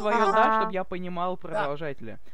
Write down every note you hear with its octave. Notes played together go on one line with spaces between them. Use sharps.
A#3
A3
G4
A3